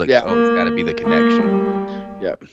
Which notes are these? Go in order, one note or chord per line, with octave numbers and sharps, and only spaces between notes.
A#3
A#3
G3